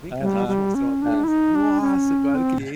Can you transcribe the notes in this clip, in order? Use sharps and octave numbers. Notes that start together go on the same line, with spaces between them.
G3
G3
C#4
D4
E4
D#4
D4
C#4
C4